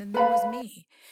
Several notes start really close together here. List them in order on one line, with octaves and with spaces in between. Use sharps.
B4 B5 F5